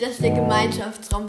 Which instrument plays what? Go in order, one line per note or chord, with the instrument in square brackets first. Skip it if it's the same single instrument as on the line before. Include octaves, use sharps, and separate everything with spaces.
[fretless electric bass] G2 D#3 [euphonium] B2